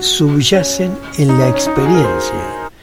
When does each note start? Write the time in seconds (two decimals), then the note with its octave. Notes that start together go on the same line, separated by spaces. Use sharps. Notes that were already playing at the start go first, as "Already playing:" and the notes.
Already playing: F#4
0.54 C#4
1.29 D#4
1.42 C#4
1.54 C#4
1.66 D#4
1.76 F#4
1.86 G#4
1.94 A#4
2.04 C5